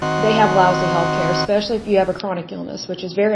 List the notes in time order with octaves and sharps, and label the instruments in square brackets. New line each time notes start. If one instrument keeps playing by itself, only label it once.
[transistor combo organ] D#3 C4 F#4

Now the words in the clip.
they have lousy health care, especially if you have a chronic illness, which is very